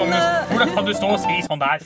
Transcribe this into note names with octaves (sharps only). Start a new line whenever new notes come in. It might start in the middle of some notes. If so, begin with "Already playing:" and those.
Already playing: E2 C3 F#3 B3 C5 D5
E2
C3 F#3 B3
G2 D5
E5
F#3 B3 G5
A5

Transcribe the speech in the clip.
Magnus. Hvordan kan du stå og si sånn der?